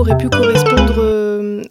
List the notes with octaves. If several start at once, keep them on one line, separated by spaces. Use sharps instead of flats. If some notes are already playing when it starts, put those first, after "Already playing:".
Already playing: E2
C3
G2 B4
A#4
D3 B4
A4
C#2 B4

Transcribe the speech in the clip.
aurait pu correspondre